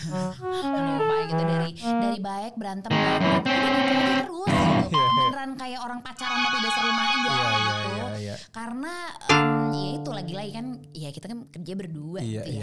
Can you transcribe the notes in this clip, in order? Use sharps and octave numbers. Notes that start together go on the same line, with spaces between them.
F#3
F#4
C#4
A4
E3
A#3
D#3 G#3
F#2 E3
C4 C#4
E2 G2
C6
G#5 C#6 D#6 F#6
D3 D4 F5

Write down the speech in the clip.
Mana yang main gitu dari dari baik berantem baik berantem udah gitu aja terus gitu. Iya, Karena iya. beneran kayak orang pacaran tapi udah serumah aja Iya, iya, gitu. iya, iya. Karena em, ya itu lagi-lagi kan ya kita kan kerja berdua Iya, gitu iya.